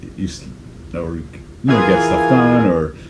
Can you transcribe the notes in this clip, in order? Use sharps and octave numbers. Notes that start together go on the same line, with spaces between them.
E3 F4 G#4 A#4 G#5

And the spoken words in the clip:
you or you know get stuff done or